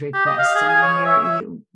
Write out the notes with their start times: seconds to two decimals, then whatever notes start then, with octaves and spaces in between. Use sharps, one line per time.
0.13 G4
0.26 D#5
0.39 F5
0.55 G#4
0.68 G#5
0.82 C#5
1.06 E5
1.24 E6